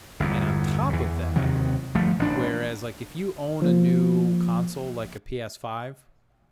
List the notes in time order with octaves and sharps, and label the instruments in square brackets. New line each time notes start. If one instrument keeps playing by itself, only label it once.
[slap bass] G1 E2
E2 E3
D#2 C3 D#3 F#3
G1 F3 A3
A1 D4
[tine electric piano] F3 A#3